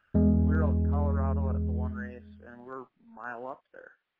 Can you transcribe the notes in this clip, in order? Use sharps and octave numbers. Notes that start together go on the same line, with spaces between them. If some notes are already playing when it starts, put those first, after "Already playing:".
E2 G#3